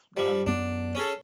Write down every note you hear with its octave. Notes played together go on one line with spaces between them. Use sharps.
F3 G3
F#2 B3 D4
C#4 G#4 A4